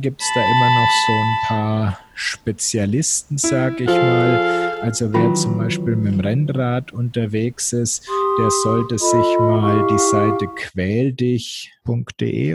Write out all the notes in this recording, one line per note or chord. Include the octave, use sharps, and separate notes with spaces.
A5 B5
E4
F3 G#4 A4 F5
D#3 E3 F#3 C#4 F4
G4 C6 D#6
F4 A4 D#5 B5
E4 G4 F5 C#6